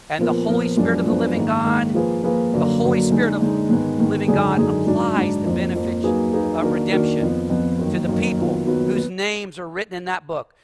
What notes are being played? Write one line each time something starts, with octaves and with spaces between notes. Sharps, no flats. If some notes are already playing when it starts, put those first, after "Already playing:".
A#2 F3 B3 F4 A#4
A#2 F3 B3 F4 A#4
F#2 F3 G#3 B3 D4
F#2 F3 G#3 B3 D4
G#2 D#3 A#3
G#2 D#3 A#3
F3 A#3 F4 G#4 B4
F3 A#3 F4 G#4 B4
F#2 D3 F#3 A#3
F#2 D3 F#3 A#3
D3 G#3 D#4
D3 G#3 D#4
G#2 D#3 G#3 B3
G#2 D#3 G#3 B3
F#2 D3 G#3 D#4 G#4
F#2 D3 G#3 D#4 G#4
G#2 F#3 D4
G#2 F#3 D4
F2 F3 A#3
F2 F3 A#3
F#3 A#3 D#4 G#4 B4
F#3 A#3 D#4 G#4 B4
D#3 A#3 D4 F#4 A#4
D#3 A#3 D4 F#4 A#4
F2 F3 B3
F2 F3 B3
F#2 D#3 A#3
F#2 D#3 A#3
D#3 F#3 B3 F4
D#3 F#3 B3 F4
B3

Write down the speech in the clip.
And the Holy Spirit of the living God, the Holy Spirit of the living God applies the benefits of redemption to the people whose names are written in that book.